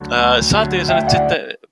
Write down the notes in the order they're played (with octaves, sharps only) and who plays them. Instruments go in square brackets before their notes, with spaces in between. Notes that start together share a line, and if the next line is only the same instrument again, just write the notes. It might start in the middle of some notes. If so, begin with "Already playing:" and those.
Already playing: [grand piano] D2 D3 F#3
D2
D3 F#3
[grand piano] D2 [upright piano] E5 G5
[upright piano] D5 F#5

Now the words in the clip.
saatiin se nyt sitten